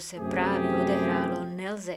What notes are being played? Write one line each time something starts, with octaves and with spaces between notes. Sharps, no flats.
F#2 C3 A3 G4 G#4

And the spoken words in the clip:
se právě odehrálo, nelze